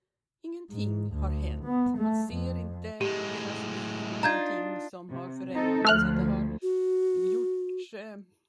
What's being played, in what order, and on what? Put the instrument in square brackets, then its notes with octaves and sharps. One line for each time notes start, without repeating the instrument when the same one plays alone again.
[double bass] G#2
D2
B3
A3
F2
[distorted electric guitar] A2 G#3 [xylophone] G4
[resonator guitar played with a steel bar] D4 D#4 F4 [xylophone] A#5 G6 G#6
[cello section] C3
C4 D#4 A4
[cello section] D2 F3 [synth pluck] A3 F6 F#6
[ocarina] F#4